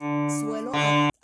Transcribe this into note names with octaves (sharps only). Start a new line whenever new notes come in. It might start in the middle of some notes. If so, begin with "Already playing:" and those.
Already playing: D3
D3